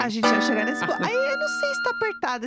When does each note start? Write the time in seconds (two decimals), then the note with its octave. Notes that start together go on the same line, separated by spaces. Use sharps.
0.23 G3 A#3 B3 D#4 A6
1.14 F6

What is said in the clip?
A gente ia chegar nesse ponto. Aí eu não sei se tá apertado